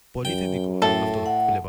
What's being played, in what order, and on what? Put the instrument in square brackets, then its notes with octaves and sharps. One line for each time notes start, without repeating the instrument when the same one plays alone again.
[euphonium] F#2 [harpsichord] G5
[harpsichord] A2 [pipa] A4
[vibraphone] F#5